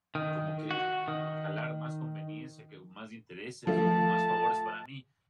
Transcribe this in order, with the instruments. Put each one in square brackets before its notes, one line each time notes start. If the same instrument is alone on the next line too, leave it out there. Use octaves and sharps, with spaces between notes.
[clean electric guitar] D#3
F#4
D#3
[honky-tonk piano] F3 A3 [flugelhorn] A5